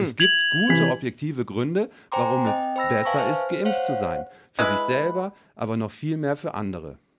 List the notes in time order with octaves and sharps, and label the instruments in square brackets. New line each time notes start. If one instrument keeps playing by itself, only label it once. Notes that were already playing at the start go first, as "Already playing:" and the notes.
[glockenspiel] G#6 F7 F#7
[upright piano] C3 E3 B6
[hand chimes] C5 G5 G#5 A#5 C6 D6
C4 D#5 G5
C5 G5 B5 E6 A#6
B4 E5 F5 G#5 A5 C#6
C5 F6
C5 C#5 F5 F#5
[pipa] G#3 E4 B4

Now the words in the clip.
Es gibt gute objektive Gründe, warum es besser ist, geimpft zu sein. Für sich selber, aber noch viel mehr für andere.